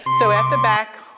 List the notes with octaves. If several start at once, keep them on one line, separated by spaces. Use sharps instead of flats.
C3 C6
C2
D6
C2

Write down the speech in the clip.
So, at the back,